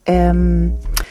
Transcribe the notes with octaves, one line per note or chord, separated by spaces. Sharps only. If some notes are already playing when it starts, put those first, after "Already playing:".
A#1
A#1
D#1